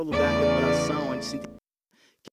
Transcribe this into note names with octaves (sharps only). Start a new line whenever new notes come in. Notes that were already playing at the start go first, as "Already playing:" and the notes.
E2 C#3 A3 D5